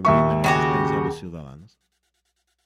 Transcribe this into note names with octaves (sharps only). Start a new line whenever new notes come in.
D#2 E5 C#6
C#3 F#4 G4